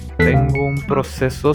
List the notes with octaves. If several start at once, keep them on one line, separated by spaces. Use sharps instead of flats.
E2 A4 F#6 B6 C7
C#2 C3 G4 F5
C#7
G3 D#6 E6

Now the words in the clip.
tengo un proceso.